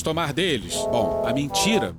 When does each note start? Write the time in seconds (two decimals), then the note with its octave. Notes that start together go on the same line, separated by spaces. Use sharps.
0.70 G#2 B2 G#3 A3
1.50 A1 E3 G3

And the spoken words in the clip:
tomar deles. Bom, a mentira,